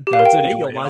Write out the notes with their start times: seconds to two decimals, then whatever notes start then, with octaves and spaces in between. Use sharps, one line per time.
0.07 G4
0.13 F5
0.19 A#4
0.26 G5